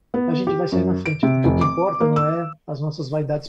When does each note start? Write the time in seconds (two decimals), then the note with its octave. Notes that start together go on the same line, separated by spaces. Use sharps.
0.14 B3
0.47 G4
0.72 F#2
1.06 D7
1.23 C3
1.44 F1
1.61 D6
2.00 A#3
2.16 E6